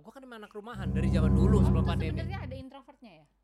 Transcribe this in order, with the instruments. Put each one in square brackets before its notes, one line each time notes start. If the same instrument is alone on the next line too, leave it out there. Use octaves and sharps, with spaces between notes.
[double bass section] C2 F#2